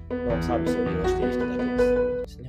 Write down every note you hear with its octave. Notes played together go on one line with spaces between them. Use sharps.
B3
E2
E3
B3
E2
F#4
B3
B4
B3
B4
B4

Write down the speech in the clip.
のサービスを利用している人だけですということですね。